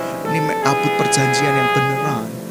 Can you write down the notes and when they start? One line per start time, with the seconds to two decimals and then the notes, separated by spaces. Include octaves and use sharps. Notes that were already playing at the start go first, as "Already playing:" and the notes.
Already playing: G#3 C#4 E4
0.24 A4
0.61 B3 E4 G#4